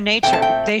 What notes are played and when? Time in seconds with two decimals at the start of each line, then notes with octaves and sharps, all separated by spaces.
0.23 A#2 A3 C4 G5
0.33 A5
0.42 G5